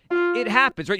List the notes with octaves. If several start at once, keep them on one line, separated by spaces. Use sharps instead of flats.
F4